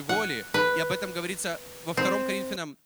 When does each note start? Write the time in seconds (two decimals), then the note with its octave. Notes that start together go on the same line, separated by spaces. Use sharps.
0.09 F#5
0.54 B4
1.97 C4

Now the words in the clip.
воли, и об этом говорится во 2 Коринфянам